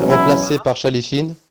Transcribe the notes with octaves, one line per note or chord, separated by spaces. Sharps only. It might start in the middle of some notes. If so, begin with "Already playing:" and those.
Already playing: E2 B2 F#3 C#4
E4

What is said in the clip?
Remplacé par Charlie Sheen.